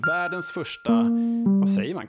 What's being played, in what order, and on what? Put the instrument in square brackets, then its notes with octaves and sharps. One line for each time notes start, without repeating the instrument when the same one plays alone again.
[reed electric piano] F6
A#3
G3